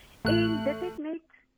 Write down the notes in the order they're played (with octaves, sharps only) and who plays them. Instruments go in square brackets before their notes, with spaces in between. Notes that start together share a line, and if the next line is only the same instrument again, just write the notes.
[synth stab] A1 F#6 [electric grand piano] A3